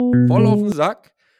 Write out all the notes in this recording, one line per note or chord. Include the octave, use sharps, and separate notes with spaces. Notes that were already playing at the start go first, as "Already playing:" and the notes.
Already playing: B3
B2
G#3